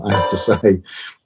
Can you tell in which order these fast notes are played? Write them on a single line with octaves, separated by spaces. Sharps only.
D5 B5 C5